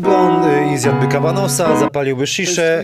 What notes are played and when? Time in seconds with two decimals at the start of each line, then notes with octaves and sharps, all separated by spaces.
0.03 F#3 D#4 F#4 B4
0.84 C#3 B3 G#4
1.65 G#3 B3 D#4 B4